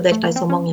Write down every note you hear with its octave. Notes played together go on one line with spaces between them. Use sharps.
A3
A#3
C4
C#4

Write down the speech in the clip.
å delta i så mange